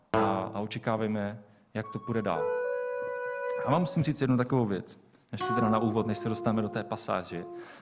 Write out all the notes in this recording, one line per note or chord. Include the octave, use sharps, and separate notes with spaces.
A2
C#6
A4 B4
C#5
F4 F#4
F4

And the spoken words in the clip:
a, a očekávejme, jak to půjde dál. A vám musím říct jednu takovou věc, ještě teda na úvod, než se dostaneme do té pasáže,